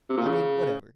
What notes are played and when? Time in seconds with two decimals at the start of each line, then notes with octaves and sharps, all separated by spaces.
0.09 C3
0.17 A#2
0.25 C#3